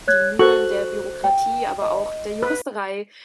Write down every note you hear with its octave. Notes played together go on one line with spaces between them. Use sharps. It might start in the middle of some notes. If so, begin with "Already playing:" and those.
C#5 F#6 G#6
F#4 A4 C5 C#6 F#6 F#7
G5
D#5
B4